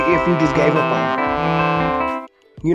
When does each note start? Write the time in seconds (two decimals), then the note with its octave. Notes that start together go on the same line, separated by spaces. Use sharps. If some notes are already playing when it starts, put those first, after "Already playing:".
Already playing: C3 C5
0.13 E4
0.34 E4
0.55 E3
0.76 C5
0.97 C4
1.18 D3 E4
1.37 E3
1.59 C5
1.80 C4
2.00 E4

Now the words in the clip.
if you just gave up on her, you